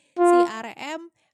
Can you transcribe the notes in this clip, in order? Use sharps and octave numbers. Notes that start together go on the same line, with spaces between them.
F4